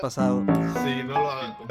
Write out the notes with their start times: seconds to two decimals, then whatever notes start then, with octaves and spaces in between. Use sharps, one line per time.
0.19 G2
0.48 A1
0.75 B3
1.16 G#5